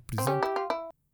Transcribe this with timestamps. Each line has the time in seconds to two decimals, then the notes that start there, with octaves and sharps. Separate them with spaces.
0.18 C4
0.27 C#4 G4
0.43 E4
0.56 F4
0.70 E4